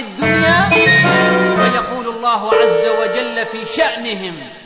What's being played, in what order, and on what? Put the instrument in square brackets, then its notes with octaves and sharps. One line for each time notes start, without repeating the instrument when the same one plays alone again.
[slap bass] F1 F#2 G3 [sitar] A3
[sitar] E4 A4 [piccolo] D#7
[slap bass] C#3 G3 [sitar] F3 [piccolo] A#6
[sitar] B2 G3 F4 [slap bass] F#3 D4 [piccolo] F6
[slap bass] F#3 [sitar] A3 C4 [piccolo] D#5
[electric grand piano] A4 A#4 D5